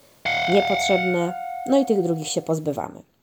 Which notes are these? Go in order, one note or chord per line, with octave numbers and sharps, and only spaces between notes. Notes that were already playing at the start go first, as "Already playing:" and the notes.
F5 F#5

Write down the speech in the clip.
niepotrzebne, no i tych drugich się pozbywamy.